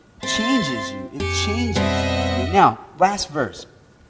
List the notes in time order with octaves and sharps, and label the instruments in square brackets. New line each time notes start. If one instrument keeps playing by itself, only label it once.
[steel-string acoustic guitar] C4 [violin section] E5 C6 A6
[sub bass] F2 [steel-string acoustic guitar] G4 [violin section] G#5 C#7
[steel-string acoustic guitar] B2 G3 C4 [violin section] D#5 E5 F#5